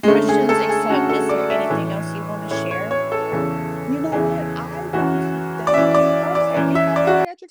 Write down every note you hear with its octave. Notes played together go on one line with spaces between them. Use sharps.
G#3
F#2 D3 A3
G#4
A4
G#4
F#2 D3 F#4
A4
D5
E5
A2 E3
A2 E3 C#5
C#5
C#5
A4
E2 C#3 E3
E2 C#3 E3 G#4
F#2 E3 F#4
D5
F#2 E3 E5
D5
D5
F#2 E3
E5
D5
F#4